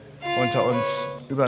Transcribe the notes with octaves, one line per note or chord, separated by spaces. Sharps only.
F4 F5
B4 C#5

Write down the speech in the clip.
unter uns über